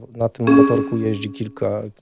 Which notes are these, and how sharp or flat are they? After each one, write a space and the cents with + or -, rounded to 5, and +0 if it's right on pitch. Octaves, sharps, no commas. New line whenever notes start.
C#4 +0 G#4 +0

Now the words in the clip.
na tym motorku jeździ kilka